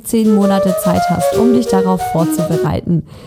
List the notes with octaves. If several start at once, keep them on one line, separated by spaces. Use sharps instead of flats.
A4
D5
D#5
D#5
F5
C#5
G4
A#4
F#5
D#4
D#5
F#4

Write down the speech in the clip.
zehn Monate Zeit hast, um dich darauf vorzubereiten,